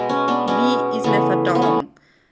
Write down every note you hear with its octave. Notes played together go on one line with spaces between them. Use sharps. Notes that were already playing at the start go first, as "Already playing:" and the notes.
Already playing: B2 G#3 B3
C#4
B3 D4
B2 G#3 B3 C#4
C#3 E3 A3 B3
B3
C#3 E3 A3 C#4